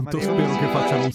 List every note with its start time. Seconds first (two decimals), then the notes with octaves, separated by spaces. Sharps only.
0.18 G3 B3 E4 G#4
0.54 G3